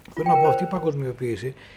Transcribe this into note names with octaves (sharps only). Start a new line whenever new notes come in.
F4
G5
A#4
C5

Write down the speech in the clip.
Θέλω να πω αυτή η παγκοσμιοποίηση